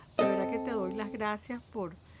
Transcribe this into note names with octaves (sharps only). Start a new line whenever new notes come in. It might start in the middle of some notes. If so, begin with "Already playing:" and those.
C4 A4 D#5